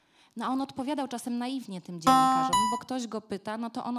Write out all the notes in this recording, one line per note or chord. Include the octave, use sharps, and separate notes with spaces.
C4
B5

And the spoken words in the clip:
No a on odpowiadał czasem naiwnie tym dziennikarzom, bo ktoś go pyta, no to on